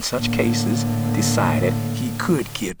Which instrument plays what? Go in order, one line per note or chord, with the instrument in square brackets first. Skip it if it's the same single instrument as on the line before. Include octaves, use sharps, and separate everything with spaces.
[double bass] A2 D3 [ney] A#3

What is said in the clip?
such cases, decided he could give